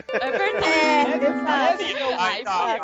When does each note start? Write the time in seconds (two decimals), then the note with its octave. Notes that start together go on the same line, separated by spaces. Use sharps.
0.08 C5 D5
0.27 B4
0.46 G#4 B4
0.65 E4
0.83 C4 G#4
1.03 B3
1.22 C4 D5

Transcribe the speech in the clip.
É verdade. É, é Aí mais tá, morreu.